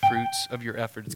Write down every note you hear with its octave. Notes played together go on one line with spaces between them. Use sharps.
G5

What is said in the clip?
fruits of your effort? It's